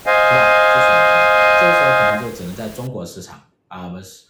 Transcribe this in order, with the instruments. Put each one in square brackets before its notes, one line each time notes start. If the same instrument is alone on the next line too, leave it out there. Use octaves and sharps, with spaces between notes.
[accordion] C5 D#5 F5 G#5